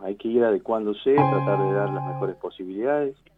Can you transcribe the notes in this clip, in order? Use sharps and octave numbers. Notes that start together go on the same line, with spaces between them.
C#3 C5 G5 G#5 C6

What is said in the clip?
hay que ir adecuándose, tratar de dar las mejores posibilidades.